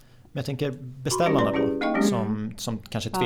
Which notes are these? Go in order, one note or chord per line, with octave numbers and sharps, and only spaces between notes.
F#4 B5 C6
G3 C#4 E4 G4 C5
B4 D5 A#5 C6
C#4 E4 G4 G#4 B4
A#3 D#4 D#5 F5 G5 C#6
F#3 G#3 B3 C#4 D4 G4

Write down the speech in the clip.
jag tänker beställarna då som, som kanske Mm.